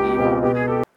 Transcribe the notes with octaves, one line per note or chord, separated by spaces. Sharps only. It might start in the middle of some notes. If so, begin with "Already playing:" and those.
Already playing: C#2 G4
B2 G#3 C4 F4
B2 G4
G#4
G4 A4